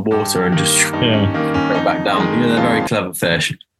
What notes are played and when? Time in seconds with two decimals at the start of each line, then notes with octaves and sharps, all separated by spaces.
0.11 G2 G4
0.52 D#3 A#3
0.93 G2 D#4
1.13 C#4
1.34 D#3 A#3
1.54 C#4
1.75 F2 D#4
2.16 D#3 G#3
2.57 F2 F4